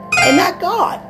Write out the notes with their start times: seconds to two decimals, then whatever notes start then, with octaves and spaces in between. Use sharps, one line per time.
0.12 D#6
0.17 F5
0.22 G5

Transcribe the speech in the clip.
and not God.